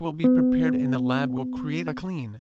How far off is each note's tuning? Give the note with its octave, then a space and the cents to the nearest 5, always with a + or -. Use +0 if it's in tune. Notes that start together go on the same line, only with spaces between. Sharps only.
B3 +45